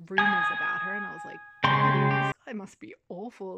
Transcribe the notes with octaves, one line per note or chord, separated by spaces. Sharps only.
G#5 D#6
C#3 G#3 G5 C6 C#6
G4